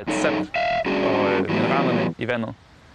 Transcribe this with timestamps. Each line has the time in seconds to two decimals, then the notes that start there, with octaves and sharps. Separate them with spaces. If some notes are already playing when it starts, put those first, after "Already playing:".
0.08 F#2 D#4 A4 C#5
0.55 E5 F5
0.86 G3 C#4 D4 F#4 G#4
1.49 E3 F#3 G3 B3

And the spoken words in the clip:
Et salt og øh, mineralerne i vandet,